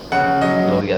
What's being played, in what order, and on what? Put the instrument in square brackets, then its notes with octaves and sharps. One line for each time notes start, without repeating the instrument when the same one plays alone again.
[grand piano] C#3 F#5
F#3 D#5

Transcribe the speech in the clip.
Gloria